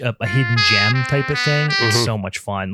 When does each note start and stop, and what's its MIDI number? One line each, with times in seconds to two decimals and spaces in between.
0.25 0.55 65
0.57 0.91 68
0.94 1.31 60
1.34 1.68 59
1.69 1.96 67